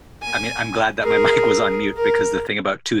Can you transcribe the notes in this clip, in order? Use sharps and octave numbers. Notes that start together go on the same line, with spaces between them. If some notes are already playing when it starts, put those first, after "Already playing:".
G#5
G#4 A#4
A#4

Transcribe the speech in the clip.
I mean, I'm glad that my mic was on mute because the thing about two